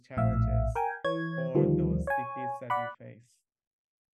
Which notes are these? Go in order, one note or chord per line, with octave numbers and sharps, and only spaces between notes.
A#1 A2 E5 F5
A#4 G5 G#5
E3 C#5 G#6
D2 D#3 F3 G3
C#5 G#5
D5 F#5 B5